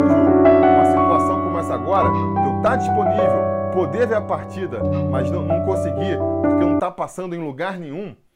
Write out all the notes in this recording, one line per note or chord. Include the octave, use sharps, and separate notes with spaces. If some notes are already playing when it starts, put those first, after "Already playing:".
Already playing: F#2 D3 C#4 D4
E4
F#4
E5
F#5
C#6
C#6
G2 E3 B5
G5
F#5
F#5
E5
C#5
D5
F#2 D3 C#5
D5
E5
D5
G4
E4
D4